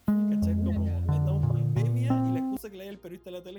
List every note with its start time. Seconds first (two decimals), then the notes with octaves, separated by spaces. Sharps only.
0.08 G#3
0.42 F2
0.76 F2
1.09 D3
1.43 A#2
1.76 A#2
2.10 C4